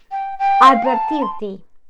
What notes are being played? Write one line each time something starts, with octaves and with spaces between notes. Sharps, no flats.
G5
G5
F5
A#5
A5
C6